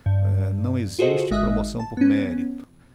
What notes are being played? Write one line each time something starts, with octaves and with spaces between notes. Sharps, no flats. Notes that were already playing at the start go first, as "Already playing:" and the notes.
G2
F4 F#4 G#4 A4 C5 D#5
G#1 G#3 D#5 E5 D#6 F#6
A5
B3 C#4